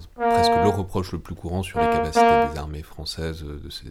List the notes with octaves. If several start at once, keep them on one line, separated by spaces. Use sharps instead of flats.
A#3
A#3
A#3